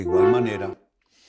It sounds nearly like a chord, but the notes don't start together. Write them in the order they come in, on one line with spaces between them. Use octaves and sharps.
F4 A4 F#4